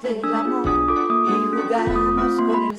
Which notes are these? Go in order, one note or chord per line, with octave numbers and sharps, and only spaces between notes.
D4 E6
F4 G#4
D4 D#6
F4 A4 D6
A#3 D#6
D4 F#4 A4
C#4
F4 A4
A3 D#6
C4 F4
A#3 C6
B5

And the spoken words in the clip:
del amor y jugamos con el